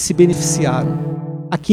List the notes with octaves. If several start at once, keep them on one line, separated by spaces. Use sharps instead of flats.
D3 E3